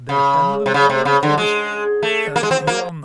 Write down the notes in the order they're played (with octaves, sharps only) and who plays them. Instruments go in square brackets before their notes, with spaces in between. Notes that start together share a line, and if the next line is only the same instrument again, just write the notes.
[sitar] C#3
C3
C#3
C3
C#3
D3
G#3
A3
A#3
G#3
C4
A#3